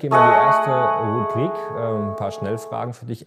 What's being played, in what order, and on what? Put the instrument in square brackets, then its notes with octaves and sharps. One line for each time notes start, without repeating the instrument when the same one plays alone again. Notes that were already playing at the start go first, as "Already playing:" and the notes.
[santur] A3 G#4 D#5 F#5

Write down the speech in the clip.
Gehen wir in die erste Rubrik. Ähm, ein paar Schnellfragen für dich.